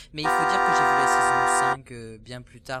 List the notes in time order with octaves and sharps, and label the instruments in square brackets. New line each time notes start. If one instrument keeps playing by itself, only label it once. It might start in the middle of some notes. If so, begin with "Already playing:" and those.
[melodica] B3 F4 G4 A#5